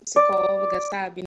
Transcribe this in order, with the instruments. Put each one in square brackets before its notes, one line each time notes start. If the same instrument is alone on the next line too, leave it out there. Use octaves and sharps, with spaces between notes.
[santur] D5